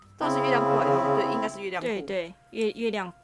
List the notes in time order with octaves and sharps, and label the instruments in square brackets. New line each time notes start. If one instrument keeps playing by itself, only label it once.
[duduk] C#3 [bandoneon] C4 E4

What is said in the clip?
到底是月亮裤还是对？应该是月亮裤。对对，月月亮。